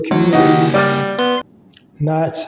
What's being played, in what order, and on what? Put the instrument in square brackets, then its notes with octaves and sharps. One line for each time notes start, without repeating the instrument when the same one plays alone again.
[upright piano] D2 [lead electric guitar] F#3
[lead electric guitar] C#3 A#3 [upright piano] D#4 F#4 G4
[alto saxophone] G3 [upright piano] D5 F6 A6
[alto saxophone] B3 [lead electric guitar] C6